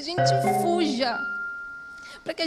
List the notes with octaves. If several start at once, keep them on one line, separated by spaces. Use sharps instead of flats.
C3 C5 C#5 F5 F#6
G#3 G4 F#5
F6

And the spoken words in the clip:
gente fuja, para que a